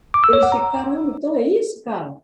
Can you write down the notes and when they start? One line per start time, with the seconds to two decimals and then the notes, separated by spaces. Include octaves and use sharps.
0.14 D6
0.24 E6
0.33 C#5
0.43 F#5
0.52 A#5